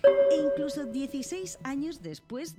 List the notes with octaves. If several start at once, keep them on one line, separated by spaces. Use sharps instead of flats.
G4 C#5